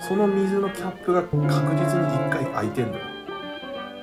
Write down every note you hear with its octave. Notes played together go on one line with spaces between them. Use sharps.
D3 C4 C#4 E4